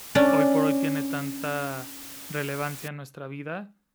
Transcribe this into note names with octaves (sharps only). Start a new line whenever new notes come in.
C#4 D4 D5